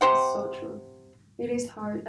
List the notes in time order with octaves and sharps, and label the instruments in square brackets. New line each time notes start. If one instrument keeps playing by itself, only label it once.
[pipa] C3 G4 C5 F#5